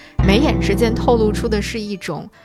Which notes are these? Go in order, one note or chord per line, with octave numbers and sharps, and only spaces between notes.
B1 E3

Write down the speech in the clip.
眉眼之间透露出的是一种